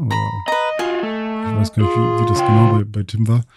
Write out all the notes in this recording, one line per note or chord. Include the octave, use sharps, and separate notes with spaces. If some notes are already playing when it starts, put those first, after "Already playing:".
A#5 B5
B4 D#5 A#5
F4 F#4 D#5 G#5
A3
F4 G#4
C#3 G5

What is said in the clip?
Oder ich weiß gar nicht, wie, wie das genau bei, bei Tim war.